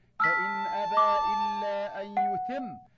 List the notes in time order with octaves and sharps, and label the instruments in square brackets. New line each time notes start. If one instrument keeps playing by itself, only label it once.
[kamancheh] A5 [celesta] E6 F6 B6
[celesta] D6
F#5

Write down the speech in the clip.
فإن أبى إلا أن يتم